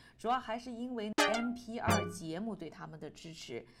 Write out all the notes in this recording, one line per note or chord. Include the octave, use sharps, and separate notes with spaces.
D4 G#4 D5 D#5 G5
F5
G2 F3 G#3 D6 F#6